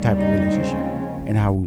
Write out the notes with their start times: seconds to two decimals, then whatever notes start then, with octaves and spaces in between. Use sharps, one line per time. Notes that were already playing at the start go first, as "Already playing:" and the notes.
Already playing: D#2 C#3 G3
0.18 D#4
0.49 D#2 C#3 F3 G#3 C4